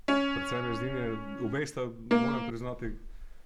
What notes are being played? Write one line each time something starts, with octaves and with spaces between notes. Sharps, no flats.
C#4
A#3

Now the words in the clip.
Predvsem je zdinje, obe sta, moram priznati,